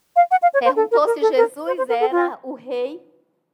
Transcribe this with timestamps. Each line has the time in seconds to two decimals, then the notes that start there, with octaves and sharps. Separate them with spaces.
0.16 F5
0.31 F#5
0.42 F5
0.54 C#5
0.65 C5
0.76 A4
0.91 A#4
1.06 A#4
1.21 A4
1.37 A#4
1.67 C5
1.78 C5
1.89 A#4
2.00 A4
2.11 F4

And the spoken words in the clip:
perguntou se Jesus era o rei,